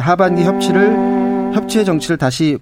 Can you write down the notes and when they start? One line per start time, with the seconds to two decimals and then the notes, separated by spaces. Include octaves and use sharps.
0.24 G3 B3